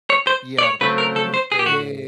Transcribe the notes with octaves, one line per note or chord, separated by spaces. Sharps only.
C#5
C5
D5
C#5
C#3 F#3 A3 C4 B4
A#4
A4
C5
G#4
G4
F#4